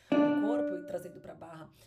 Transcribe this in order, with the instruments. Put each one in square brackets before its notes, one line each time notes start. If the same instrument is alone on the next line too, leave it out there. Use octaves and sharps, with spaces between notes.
[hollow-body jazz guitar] D4 D5